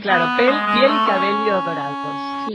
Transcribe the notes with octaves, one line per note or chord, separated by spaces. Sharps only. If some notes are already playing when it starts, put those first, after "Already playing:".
B3
G#3
G#3
G#3
A3
C#4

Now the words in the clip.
Claro, pel- piel y cabello dorados. Sí.